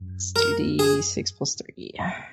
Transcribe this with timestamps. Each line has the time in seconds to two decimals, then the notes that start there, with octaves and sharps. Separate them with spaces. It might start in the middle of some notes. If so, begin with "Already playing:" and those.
Already playing: F#2
0.36 A#4
0.79 G#4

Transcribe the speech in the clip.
It's 2d6 plus 3.